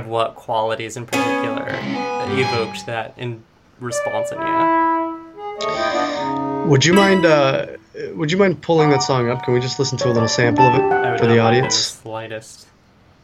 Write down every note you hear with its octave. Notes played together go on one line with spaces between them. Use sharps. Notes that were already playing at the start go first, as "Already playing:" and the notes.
B3 C#4 G#5
C3 E4
G#3 C#4
B3 G#5
G#2 G4
G2 B4 G#5
D5
E4
G#4
D#2 A3 C#5 D#5
E4 F4 D#5 G5
B3 D4 F4 D5 D#5
C#3 D#4
E4 B5
F#5 A#5 D6
C#5
D5
D4
A5
G4
F#5
F5
A#4
G5
B5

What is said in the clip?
of what qualities in particular evoked that in response in you. Would you mind? Uh, would you mind pulling that song up? Can we just listen to a little sample of it I would for not the in the slightest.